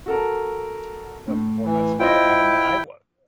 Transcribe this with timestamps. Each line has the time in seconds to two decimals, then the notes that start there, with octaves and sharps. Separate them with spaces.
0.06 F#4 A4 A#4
1.28 A2
1.65 E3
1.99 E4 F4 C5 D#5 G5